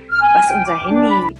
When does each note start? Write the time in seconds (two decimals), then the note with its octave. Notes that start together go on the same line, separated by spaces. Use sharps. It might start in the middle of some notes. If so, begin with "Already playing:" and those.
0.09 F6
0.21 G#5
0.46 G5
0.66 D6
0.87 D4
1.08 B5